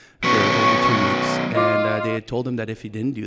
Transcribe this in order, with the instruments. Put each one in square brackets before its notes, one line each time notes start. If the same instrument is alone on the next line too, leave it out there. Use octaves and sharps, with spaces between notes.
[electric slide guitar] F#3 B3 C#4 [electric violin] C#6
[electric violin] F4 [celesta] D#5 D6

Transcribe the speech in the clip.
for over two weeks, and uh, they had told him that if he didn't do